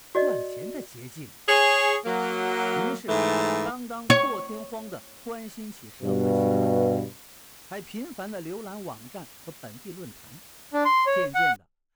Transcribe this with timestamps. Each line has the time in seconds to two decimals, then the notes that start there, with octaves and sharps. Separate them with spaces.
0.15 F#4 D5 D#5
1.49 G#4 C#5
2.05 F#3 A#3
3.08 G#2 E3 A3
4.10 C#5
6.02 G2 B2
10.73 D4
10.85 C6
11.06 C#5
11.35 F#5